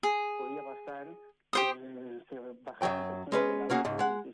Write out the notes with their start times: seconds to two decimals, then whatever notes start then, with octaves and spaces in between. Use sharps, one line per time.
0.03 G#4
1.53 G4 C5 D#6
2.82 F#2 C#3 F#3 G5
3.32 G#3 C#4 B4
3.70 A#3 C#4 F#4 G#4
3.85 C#2 G#2
3.99 G#3 F#5